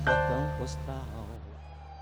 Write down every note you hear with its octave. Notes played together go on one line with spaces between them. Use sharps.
C5 D5 A5 F#6 G6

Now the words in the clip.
cartão postal.